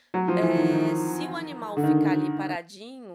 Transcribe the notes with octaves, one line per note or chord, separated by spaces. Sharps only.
F#3
F3
E3
D#3
D#3
D3
D#3